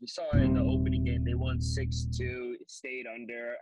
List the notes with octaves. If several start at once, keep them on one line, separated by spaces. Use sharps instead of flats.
D#1 D#2 C3